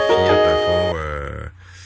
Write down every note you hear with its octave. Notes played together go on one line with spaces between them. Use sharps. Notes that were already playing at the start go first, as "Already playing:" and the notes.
Already playing: G#4 C#5 D#5
F#4 A#4
D#4 G#4